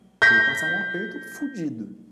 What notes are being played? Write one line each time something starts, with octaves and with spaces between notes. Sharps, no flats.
G6 A#6 B6